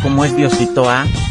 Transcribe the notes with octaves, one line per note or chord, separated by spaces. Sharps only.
F4